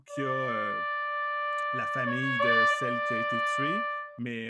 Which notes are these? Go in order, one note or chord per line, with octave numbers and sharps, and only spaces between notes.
D5
C#5
D5
D5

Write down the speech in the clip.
qu'il y a la famille de celle qui a été tuée, mais